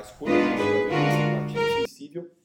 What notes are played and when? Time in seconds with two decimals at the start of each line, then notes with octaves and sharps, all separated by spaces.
0.26 D#3 G#3 B3 D4 F4 B4 D#5
0.58 G#4 B4
0.90 D3 G#3 D4 F4 F#4 A#4
1.55 A#4